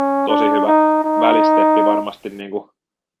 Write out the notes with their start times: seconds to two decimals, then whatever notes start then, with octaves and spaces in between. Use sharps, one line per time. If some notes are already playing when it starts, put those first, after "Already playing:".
Already playing: C#4
0.29 D4
0.66 D#4
1.04 D#4